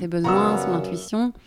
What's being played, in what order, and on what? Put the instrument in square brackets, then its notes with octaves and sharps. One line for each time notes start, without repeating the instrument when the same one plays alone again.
[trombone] F#2 [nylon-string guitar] C#3 G3 [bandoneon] B3 [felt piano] A#5 C#6 E6